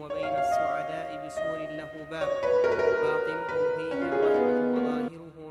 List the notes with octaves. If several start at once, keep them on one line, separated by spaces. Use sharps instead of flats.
C#5
F5
F5
D#5
D#5
C#5
B4
A#4
B4
A#4
B4
C#4
F4
G#4
D#4
B3
A#3